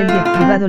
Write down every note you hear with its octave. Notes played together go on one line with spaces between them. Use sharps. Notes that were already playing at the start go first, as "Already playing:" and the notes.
Already playing: A3
F4
A2
F4
A2 A3
C4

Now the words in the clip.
el jet privado